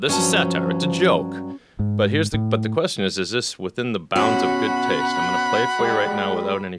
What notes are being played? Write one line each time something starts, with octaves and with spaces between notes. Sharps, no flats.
G2 F3 F#3 C#4 A5
G#2
A2
B2 C#4 F#4 F#5 B5
G#3 G4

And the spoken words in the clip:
this is satire. It's a joke. But here's the but the question is is this within the bounds of good taste? I'm going to play it for you right now without any